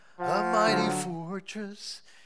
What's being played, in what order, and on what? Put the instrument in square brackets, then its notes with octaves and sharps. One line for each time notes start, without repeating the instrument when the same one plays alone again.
[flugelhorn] F3 [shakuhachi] F#5
[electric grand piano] D3 F#3